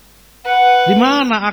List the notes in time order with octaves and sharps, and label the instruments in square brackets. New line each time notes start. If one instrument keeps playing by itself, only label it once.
[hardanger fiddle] B4 [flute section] F#5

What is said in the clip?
Di mana